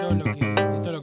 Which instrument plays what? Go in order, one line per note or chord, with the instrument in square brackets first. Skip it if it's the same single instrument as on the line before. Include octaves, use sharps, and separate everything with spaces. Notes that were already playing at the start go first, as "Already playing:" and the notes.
Already playing: [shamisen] G3
[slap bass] G2
G#2
G#2
[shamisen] G3